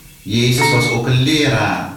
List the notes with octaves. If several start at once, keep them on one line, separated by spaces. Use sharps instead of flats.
D3 A4 A#5 C#7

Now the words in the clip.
Jezus was ook een leraar.